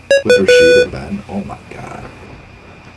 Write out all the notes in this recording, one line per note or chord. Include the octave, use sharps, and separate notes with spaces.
C#5
B4
B4